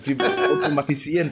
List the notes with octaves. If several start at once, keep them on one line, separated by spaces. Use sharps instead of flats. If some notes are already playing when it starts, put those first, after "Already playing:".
F#4
G4
F#4